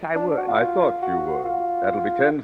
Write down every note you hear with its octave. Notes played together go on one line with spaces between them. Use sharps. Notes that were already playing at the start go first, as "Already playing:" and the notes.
D4
F#4
F4
F#4
F4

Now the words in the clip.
I would. I thought you would. That'll be ten